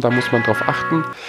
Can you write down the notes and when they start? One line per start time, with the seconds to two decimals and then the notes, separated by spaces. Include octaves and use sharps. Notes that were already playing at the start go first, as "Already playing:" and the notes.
0.08 A#2 F#3 C#4 G#4 B4
0.55 B2 F#3 C#4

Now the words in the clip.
Da muss man drauf achten,